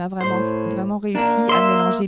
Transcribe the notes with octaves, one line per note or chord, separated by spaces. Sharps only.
A2 C5
A#3 D4 A#4
E5 C6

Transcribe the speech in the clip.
a vraiment, vraiment réussi à mélanger